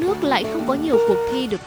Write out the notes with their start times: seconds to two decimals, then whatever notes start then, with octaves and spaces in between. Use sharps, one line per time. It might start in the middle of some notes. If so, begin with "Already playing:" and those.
0.07 D2
0.44 A3
0.59 D#2
0.93 A#4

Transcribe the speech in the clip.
nước lại không có nhiều cuộc thi được